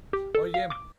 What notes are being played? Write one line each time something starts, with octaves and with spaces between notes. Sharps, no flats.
G4
A4
F5
D6